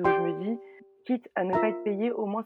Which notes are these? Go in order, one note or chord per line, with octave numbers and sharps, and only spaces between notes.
G4 D5 G5 C6
F4 A#4 E5 A#5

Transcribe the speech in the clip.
où je me dis, quitte à ne pas être payé, au moins